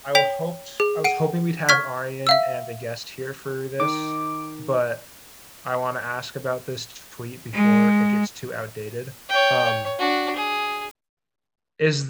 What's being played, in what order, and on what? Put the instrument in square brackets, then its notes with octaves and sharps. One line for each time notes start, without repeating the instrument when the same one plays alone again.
[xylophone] C#5 G5 B6 F7
G#4
F#5 D7 D#7
C#6 F6 G#6 B6
E5 F5 E6
[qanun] D#3 [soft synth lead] D6
[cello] G#3
[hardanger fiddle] C#5 G5
C#5
D4 F#4
G#4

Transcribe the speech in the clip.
I hoped I was hoping we'd have Aryan and a guest here for this, but I want to ask about this tweet before it gets too outdated. Um, is